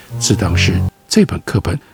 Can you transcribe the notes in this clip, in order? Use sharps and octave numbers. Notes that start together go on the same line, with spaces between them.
A#2
F#1